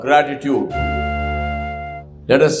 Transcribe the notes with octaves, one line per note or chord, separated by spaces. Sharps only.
D2 F5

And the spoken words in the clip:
gratitude. Let us